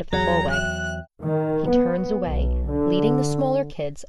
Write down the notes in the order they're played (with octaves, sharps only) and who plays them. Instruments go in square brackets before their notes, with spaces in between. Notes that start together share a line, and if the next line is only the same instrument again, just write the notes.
[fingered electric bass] E2 [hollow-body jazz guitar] F#3 [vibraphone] F#4 G#4 C#5 [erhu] A#5
[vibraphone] E5 G5 [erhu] F#6
[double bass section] D#3
B3
B1
D3